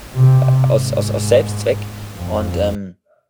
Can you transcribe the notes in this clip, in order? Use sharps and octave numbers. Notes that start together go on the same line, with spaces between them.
C3
G#2
F2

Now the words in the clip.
aus, aus, aus Selbstzweck. Und ähm,